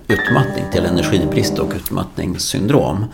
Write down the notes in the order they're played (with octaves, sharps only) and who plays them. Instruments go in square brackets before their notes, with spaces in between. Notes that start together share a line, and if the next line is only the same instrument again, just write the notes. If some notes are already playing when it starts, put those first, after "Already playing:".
[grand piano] A#6
A6
G2 G#6
G3
G#1
D#3
G2
G#1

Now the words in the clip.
utmattning, till energibrist och utmattningssyndrom.